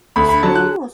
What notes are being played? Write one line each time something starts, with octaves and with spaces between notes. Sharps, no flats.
D2 B5
B5
D3 F#3 A5
F#6